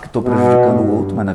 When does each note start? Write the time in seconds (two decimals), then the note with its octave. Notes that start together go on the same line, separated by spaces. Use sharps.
0.24 B2
0.67 G2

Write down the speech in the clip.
que estou prejudicando o outro, mas na